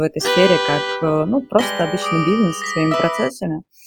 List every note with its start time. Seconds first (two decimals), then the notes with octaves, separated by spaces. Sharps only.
0.21 G4 B4
1.59 G3 G#3 B4 A#6 G7
2.02 D6 D#6 D7
2.62 A#6 B6
2.91 B4 E5 E6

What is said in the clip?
в этой сфере как, э, ну, просто обычный бизнес со своими процессами